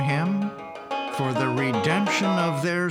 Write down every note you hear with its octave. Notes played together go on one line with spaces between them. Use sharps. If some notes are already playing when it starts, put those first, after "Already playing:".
Already playing: C#4
G#3
C#3
C#3
E3
C#3
B2 C#4
B2
C#4
B2
B2 D#4
B2 B3
A#3 C#4
B2 C#4
B2 D#4
E3 E4
E3